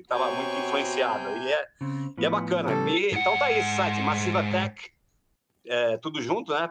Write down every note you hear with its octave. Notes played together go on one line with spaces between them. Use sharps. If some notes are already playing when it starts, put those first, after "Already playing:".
C3 B3 C4 F#4 C#5 G#5 C#6 G6
C#3 C4
A2 F3 B3
C#3 G3 A4
G#2 F#5